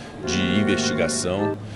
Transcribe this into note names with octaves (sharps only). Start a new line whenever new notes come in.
C3 D#3 A3 A#3 F4 F#4
D#4 G4 A5